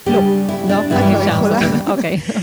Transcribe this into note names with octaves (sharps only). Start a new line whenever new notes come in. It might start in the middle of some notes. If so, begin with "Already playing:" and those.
C#3 G3 D4 G4
E4
D4
G2 E3 G3 C#4 E4
E4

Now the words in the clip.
לא. לא, את אי לא יכולה. את זה. אוקיי.